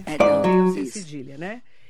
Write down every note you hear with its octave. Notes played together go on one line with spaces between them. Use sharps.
G#2 D5
F#3